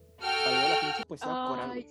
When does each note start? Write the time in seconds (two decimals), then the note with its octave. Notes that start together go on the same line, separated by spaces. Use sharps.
0.22 F#4 A4 G5 F6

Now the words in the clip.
salió la pinche poesía coral.